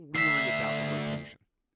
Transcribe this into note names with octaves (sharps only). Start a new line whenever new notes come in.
D2 E5 B6 C7